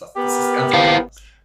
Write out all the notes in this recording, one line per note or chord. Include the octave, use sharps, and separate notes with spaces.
B3 G4 A#4
E4 C5 F5